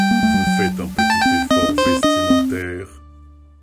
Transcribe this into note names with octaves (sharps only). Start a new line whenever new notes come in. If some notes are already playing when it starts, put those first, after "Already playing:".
Already playing: G3 G5
A#3
A3
G3
F#3
A3 G5
A5
C4 G5
C4 D#5
C4
D4
C5
C4
D4 D#5
C4